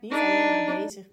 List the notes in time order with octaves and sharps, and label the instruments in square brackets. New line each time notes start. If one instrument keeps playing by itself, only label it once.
[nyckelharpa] D4 D#4